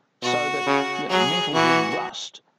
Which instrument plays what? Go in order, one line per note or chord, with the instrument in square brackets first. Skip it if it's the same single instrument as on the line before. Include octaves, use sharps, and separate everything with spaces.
[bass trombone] B2 [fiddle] F#4
[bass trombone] C#3
[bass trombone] F#3 [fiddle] G#4
[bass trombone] E3 [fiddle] F#4